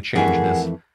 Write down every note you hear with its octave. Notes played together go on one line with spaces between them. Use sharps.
F2 E3 A3 G#4 A#4 F#5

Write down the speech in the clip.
change this